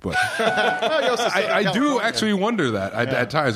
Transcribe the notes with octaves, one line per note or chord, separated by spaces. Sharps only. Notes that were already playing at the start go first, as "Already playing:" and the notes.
F#5
E5
F#5
E5
D5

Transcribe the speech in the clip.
But I, I do actually wonder that I, at times.